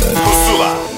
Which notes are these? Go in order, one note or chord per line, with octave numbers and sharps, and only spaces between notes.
E3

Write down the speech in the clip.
Pusula.